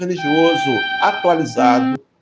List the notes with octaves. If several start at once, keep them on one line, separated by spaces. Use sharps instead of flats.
G5
C4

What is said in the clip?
religioso atualizado,